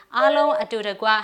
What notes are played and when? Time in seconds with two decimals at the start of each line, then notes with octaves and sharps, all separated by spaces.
0.20 D#5